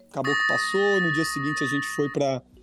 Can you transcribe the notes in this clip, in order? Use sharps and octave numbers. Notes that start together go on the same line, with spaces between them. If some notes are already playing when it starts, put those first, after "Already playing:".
C#6 D#6 A6 A#6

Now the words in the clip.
Acabou que passou. No dia seguinte a gente foi para